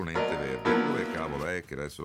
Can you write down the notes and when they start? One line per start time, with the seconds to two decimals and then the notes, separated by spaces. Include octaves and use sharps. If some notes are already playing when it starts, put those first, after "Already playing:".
0.15 F#3 A#4 D5 D#5
0.65 F3 F#3 A#3 B3 E4 A#4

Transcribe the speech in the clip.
un ente verde. Dove cavolo è che adesso...